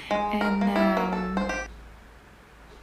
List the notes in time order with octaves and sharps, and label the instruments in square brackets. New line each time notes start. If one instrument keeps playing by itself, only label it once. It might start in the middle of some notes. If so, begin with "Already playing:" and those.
[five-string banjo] G#3
A#4
A#3
E4
A#3
A4
C5
G4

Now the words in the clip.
En ehm,